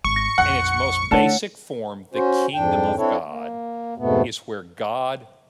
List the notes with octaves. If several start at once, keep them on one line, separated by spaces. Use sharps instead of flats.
G#1 C#6
A#6
A#1 F2 F#5
D3 A3 E4 C#5 F#5 A5 C#7
C#4 F#4 C5
F2 G#2 D4 G5
C4 D4 E4 A4 C#5
A#3
F2 G#2 B2 A3 B3